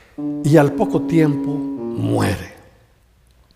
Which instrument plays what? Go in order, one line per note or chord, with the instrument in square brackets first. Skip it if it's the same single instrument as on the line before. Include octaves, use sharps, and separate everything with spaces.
[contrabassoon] D3
D3
C#3
A#2
G2
G2